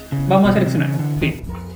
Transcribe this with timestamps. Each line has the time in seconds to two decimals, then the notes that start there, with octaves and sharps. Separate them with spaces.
0.12 C#3
0.45 B2
0.56 C3
0.66 C3
0.78 C#3
0.99 D3
1.22 D#3